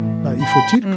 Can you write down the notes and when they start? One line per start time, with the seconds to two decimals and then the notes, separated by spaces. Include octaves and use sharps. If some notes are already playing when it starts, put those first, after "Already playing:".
Already playing: A2 E3
0.41 G5 B5